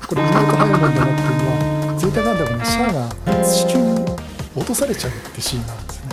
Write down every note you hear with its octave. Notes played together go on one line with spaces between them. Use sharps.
D3 D#4
D5
A#3
F3 G3 G#3 C4